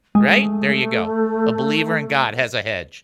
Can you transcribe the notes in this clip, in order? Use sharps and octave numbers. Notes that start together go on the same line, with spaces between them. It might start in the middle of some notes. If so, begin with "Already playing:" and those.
G#3 A3